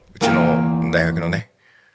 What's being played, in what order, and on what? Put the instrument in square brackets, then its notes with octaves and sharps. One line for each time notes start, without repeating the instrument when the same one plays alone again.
[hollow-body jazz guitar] E2 E3 A#3 A#4 C5 G5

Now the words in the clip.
うちの大学のね。